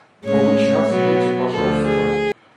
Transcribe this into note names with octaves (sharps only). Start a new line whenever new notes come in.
A2 G#3 C#4 C#5
B2 F#3 B3
D2 D3 F3 A4
G#4